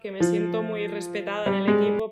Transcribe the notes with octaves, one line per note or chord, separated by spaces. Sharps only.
F3
G3
G#3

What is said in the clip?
que me siento muy respetada en el equipo,